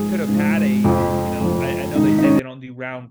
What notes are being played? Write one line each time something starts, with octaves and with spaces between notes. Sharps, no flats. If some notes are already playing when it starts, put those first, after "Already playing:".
Already playing: G#2 F3 G#4
G#2
F3
F2 F3
F2 F3
G#2 D#3 D#4
D#4
C#4